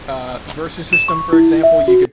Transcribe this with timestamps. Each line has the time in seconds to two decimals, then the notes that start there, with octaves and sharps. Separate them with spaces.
0.93 E7
1.08 C#6
1.33 E4
1.63 E5
1.88 F#4